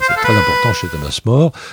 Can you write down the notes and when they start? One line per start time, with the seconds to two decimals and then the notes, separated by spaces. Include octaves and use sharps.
0.01 C5
0.09 F5
0.17 A4
0.24 B4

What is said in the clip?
C'est très important chez Thomas More.